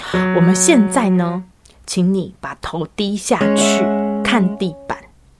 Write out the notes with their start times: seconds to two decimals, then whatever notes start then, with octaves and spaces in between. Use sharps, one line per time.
0.14 F#3
3.41 G#3 C#4
3.58 E5 F#5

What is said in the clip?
我们现在呢，请你把头低下去看地板，